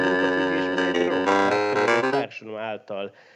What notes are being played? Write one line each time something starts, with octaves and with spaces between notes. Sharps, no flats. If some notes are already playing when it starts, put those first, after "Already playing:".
Already playing: F#2
F#2
F2
F#2
G2
G#2
G#2
A#2
C3
C#3